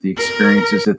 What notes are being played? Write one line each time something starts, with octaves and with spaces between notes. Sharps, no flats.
A#4